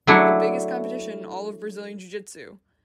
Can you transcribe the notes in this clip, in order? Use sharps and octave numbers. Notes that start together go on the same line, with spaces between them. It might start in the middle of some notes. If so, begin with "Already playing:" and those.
F#3 A3 D4 E4